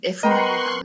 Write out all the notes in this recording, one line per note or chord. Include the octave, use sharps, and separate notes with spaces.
B3 A#4 D#5 G5 A#5 C6 C#6 F#6